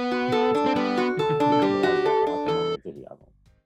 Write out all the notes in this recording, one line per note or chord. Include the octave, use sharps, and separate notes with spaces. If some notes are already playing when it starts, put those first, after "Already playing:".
Already playing: B3
F#4
A4
D4
C4
G3 B3
F#4
A4
D4
A4
G3 G4
F#4
A4
D4
E2 A4